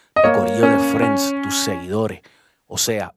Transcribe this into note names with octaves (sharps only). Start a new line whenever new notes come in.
D#5
A#3 C#5
C#4
C#4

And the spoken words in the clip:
tu corillo de friends, tus seguidores, o sea,